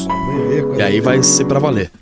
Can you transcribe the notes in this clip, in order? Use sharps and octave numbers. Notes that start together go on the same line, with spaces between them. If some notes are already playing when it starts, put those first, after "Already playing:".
Already playing: F#3 C#4 E4
B5
C#3 G#3 B3
C#3 F#3 B3 D4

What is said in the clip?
Ih, bom, aí é e aí vai ser para valer.